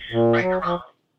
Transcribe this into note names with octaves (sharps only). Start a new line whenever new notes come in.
A#2
F#3
F3